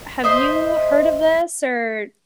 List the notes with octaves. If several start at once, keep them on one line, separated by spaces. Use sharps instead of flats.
C5 D#5 E5